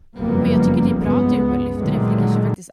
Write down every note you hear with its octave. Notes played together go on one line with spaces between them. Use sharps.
F#1 F2 G3 A#3 B3
C#2 G2 G#3 B3
A#2 D3 D#3 F#3 G#3 A3